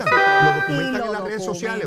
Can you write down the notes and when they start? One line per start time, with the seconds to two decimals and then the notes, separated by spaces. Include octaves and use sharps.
0.06 D#5
0.12 B4
0.17 G4